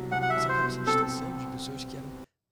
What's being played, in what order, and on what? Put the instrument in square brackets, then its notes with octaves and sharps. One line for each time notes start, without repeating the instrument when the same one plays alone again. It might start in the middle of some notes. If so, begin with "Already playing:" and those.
Already playing: [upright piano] C2 B2 F#3
[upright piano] C2 [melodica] F#5
[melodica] F#5
E5
[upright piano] C2
[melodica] C5
[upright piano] B2
[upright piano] C4 [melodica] A4